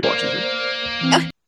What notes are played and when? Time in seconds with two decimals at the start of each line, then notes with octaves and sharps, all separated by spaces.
0.04 A#3 A#4 C5 D5
1.01 E3 C4